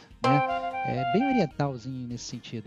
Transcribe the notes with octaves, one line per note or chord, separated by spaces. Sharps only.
C4 G5
F5
F5
G5
F5
G5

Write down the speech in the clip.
né? É bem orientalzinho nesse sentido.